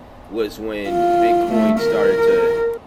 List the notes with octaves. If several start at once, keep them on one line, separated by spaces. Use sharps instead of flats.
F4
A3
A#4